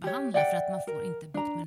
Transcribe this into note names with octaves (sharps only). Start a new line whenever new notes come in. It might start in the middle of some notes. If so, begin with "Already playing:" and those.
G4 C#5
D5 E5 F#5 G5
A#4
D4 A#5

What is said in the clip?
behandla för att man får inte bukt med